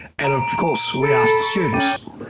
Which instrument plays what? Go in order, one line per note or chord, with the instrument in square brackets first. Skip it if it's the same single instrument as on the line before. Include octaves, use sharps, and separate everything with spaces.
[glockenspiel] A#5 D7
[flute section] A4 B5
[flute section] B5 [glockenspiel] C#6
[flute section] C#4 G5 [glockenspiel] D6 A6 D#7